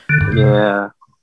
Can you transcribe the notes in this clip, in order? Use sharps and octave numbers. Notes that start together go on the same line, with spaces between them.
D3
G2
C3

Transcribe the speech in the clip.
Yeah,